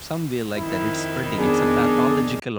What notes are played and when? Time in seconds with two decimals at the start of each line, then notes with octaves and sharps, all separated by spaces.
0.56 F2 D#3 D#4 E4
1.38 B3 D4 G#4